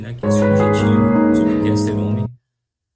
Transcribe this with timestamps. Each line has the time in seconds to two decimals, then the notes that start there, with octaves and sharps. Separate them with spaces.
0.23 G#2 C#5
0.42 B4
0.51 D#3
0.60 G#4
0.78 G#2 A#3
0.97 C#4
1.07 G#2
1.15 D#4
1.34 E3
1.62 G#2
1.89 G#2